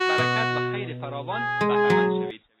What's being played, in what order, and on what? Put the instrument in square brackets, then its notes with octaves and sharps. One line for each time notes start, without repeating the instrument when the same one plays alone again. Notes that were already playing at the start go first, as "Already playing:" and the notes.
Already playing: [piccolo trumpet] F#4
[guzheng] B2
[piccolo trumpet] G#4
[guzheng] G#3
[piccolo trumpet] G#4
[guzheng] F#3